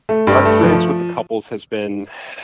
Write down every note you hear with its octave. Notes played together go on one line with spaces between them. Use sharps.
A3
G2
A3
F3